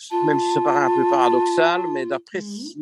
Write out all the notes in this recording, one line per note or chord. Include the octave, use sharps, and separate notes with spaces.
F4 A5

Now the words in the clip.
même si ça paraît un peu paradoxal, mais d'après mhm.